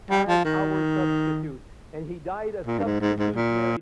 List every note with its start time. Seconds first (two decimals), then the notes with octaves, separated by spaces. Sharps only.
0.10 G3
0.28 F3
0.45 D#3
2.67 A#2
2.79 G2
2.84 G#2
3.01 G#2
3.18 G#2
3.35 A#2